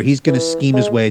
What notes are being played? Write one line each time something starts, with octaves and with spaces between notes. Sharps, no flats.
E3
G#3